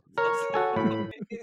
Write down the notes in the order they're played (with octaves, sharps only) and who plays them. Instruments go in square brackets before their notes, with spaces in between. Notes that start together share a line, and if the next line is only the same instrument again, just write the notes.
[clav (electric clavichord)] A#4 [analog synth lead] C#5
[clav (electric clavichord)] F#4 A4 G#5
[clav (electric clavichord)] A2 [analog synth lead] B5